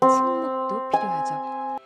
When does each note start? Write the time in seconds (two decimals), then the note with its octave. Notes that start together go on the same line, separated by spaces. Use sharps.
0.02 C4
0.93 G#5